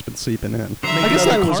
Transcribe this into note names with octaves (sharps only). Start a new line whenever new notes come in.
D3 F#3 C5 E5 A#5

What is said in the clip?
been seeping in Make i guess that was